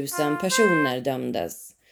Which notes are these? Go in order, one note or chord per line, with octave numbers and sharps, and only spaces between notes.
F4
C5